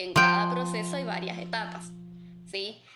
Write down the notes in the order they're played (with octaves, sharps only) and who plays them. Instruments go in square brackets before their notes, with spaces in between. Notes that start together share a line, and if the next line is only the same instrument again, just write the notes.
[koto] F3 G5